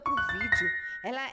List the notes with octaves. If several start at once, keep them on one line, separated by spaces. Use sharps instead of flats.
C#6
F#6
A6
C7
A#6